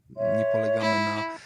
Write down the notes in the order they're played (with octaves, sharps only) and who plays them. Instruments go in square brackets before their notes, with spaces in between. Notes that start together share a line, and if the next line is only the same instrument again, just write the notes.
[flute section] C#5 E5 C6
[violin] E4